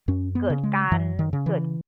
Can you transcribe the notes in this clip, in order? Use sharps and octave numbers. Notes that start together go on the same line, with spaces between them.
F#2 C#4
B3
C#3
G#3
F#2 E3
D#3
C#3
E3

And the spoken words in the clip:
เกิดการเกิด